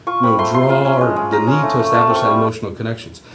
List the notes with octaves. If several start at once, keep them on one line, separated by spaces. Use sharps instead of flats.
F4 C#6
C4 B5
A3 C6
A3 C6
F4
C#4
G#3
G#3
F4 A#5
C#4
A3
A3
F4 A5
C4
C#6
G3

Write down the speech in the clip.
you know, draw or the need to establish that emotional connections.